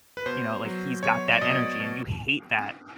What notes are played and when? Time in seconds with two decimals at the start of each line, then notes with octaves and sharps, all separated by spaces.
0.17 B4
0.26 B2 C5
0.65 F#3
1.03 B2 C#5
1.31 D5
1.41 B2 D#5
1.80 B2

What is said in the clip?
You know, like he's got that energy, and you hate that